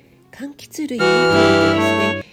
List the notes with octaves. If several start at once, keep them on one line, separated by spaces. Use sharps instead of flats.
E3 F#4 F6
G2 E4 G4
A3 C#5